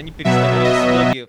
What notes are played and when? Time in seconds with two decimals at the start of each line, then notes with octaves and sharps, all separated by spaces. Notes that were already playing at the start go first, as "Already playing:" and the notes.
0.24 B2 F#3 B3 E5
0.64 D#5